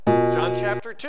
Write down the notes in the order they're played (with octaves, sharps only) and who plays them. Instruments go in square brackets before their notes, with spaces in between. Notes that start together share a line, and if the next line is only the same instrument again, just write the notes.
[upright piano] B2 [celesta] F4 A#4 D#5 G#5